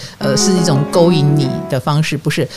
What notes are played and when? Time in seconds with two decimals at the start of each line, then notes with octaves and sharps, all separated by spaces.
0.22 G#3
0.40 F#4
0.57 C#4
0.76 C#4
0.93 F#3
1.10 F#4
1.27 E3
1.45 E4